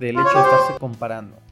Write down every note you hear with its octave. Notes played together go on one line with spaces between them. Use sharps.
F4
C#5
G4
C5